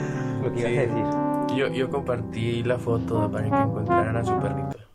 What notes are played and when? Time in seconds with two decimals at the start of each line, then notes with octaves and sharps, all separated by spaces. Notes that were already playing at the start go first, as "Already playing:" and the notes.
Already playing: D3 F#3 A3 C4
0.15 C4
0.40 F#3
0.65 A3
0.90 D3 D4
1.15 C4
1.40 F#3
1.65 E3
1.89 F2
2.14 G3
2.39 C#3
2.64 E3
2.89 F2
3.14 G3 D#4
3.38 C#3
3.51 C#4
3.64 E3
3.89 F2 F4
4.13 G3
4.26 F#4
4.38 C#3